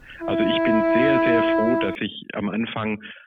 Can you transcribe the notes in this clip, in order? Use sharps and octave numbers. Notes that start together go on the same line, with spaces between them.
E4